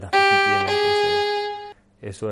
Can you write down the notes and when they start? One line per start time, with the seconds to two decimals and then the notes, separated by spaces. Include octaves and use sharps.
0.13 G4
0.68 G#4